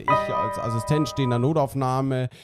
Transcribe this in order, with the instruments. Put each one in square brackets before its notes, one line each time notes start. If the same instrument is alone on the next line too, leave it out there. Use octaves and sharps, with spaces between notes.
[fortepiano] G3 D5 D#5 [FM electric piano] B5 D#6